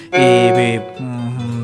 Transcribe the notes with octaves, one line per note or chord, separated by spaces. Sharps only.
F#3